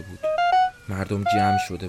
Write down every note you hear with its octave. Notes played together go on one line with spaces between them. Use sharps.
D#5
F5
F#5
F5
F#5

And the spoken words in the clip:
بود. مردم جمع شده